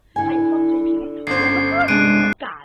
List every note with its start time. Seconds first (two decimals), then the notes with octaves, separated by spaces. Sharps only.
0.16 D3 E4 G#5
1.27 G1 C#4 C5 C7
1.88 C3 G#3 D4 F#6 D7 D#7